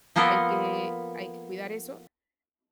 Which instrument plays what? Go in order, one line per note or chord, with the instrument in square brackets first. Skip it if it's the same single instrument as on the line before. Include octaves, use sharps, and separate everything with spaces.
[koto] F3 A#3 B3 A4 A#4